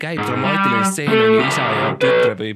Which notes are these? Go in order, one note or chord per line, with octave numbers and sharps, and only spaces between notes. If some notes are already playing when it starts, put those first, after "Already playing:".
G#2
G3
A3 A4
C#2 G4
B4 C#5